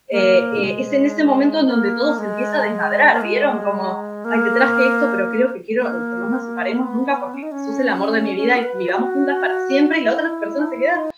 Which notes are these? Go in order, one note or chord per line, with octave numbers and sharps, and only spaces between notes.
A#3
G#3
A#3
G#3
A#3
G#3
A#3
A#3
B3
C#4
D#4
C#4
C#4
A#4
B4
F#4
E4
D#4